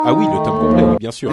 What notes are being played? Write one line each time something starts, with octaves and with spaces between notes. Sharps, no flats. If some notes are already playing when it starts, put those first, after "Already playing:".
Already playing: D#4
D#3
A3
D#2
F3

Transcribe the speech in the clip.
Ah oui, le tome complet, oui, bien sûr.